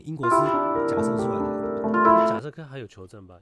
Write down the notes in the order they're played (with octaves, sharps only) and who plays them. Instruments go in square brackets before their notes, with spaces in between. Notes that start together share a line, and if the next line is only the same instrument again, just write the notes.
[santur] F4
[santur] E4 [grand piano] G4
[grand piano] D4
A#4
A3
G4
D4
A#4
A3
[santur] F4
[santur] E4 [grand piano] A4